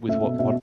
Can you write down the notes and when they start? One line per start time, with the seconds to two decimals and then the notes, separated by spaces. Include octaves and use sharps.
0.08 A3 E5
0.23 B2
0.39 B2 E5